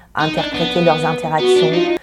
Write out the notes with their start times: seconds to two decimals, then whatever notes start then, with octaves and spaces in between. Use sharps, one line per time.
0.20 D#4
0.38 D4
0.54 B3
1.39 B3 F#4
1.56 D4
1.73 D#4 F4